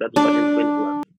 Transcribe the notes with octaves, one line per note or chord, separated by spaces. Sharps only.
D4 D5